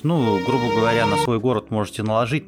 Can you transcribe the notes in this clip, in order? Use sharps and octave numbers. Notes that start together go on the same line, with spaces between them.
D2 D3 F3 A#4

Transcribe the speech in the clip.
Ну, грубо говоря, на свой город можете наложить.